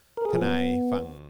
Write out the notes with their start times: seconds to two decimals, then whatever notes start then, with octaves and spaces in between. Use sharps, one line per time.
0.17 A#4
0.25 G#4
0.33 F3
0.41 B3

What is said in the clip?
ทนายฝั่ง